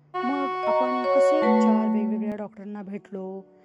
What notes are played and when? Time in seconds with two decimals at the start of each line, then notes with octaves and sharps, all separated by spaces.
0.15 F#4
0.63 D#5 A#5
1.04 C#5
1.42 A3 B4